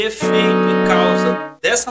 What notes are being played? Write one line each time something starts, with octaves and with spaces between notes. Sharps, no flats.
D3 F#3 B3 C#4 D#4 D#5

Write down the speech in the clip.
efeito e causa dessa